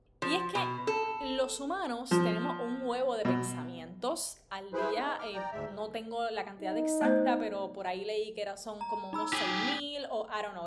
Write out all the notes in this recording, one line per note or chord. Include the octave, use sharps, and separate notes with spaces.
F3
B2
A4
F3
B2
E4 G#4 B4 C5
D#4
D6 F6
D5 G5 A#5
D2 G#2 G#3 E5
D#4
A3 B3 C5
A#5
D#4 B5 E6
D#4 G4 G#4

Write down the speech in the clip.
Y es que los humanos tenemos un huevo de pensamientos al día. Eh, no tengo la cantidad exacta, pero por ahí leí que era, son como unos 6.000 o I don't know.